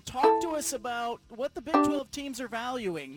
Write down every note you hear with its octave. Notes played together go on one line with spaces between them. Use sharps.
E4 A4
D4 G4